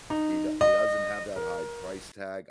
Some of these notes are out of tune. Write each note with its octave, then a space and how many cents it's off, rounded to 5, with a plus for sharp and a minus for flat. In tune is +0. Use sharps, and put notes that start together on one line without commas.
D#4 -15
D#5 -30
A#4 +20